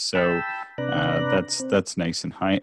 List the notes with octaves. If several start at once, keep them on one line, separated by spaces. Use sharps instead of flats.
G5 A5 B5 E6
C3 D4 B4 D5 A#5 F#6
C4